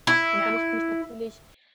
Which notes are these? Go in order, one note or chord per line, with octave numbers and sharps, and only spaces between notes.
E4